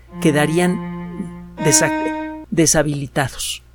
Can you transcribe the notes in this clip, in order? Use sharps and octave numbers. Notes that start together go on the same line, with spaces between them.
F3
D#4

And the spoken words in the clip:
quedarían deshabilitados.